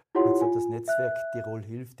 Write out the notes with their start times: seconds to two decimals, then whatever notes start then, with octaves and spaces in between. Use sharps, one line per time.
0.15 E4 F4 G4 C#5 F#5 C6
0.41 F4 G#5
0.88 E5 F#6